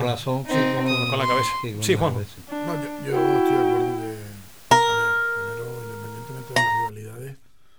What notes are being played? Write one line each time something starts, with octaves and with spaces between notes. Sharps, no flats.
C4 D#4
D#6
C6
D4
E4 F#4 G5
A#4
A#5